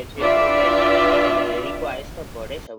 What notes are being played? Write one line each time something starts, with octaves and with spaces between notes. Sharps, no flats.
E3 D4 F4 G4 D5 E5